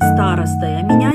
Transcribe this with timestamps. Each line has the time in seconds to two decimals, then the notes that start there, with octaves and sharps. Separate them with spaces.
0.01 F#2 D#3 A3 D#4 F#5
0.89 A#2 A3 C4 D#4 A5